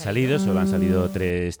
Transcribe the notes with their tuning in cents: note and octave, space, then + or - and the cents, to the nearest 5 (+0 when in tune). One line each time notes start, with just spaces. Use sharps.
G3 -25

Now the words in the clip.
salido, solo han salido tres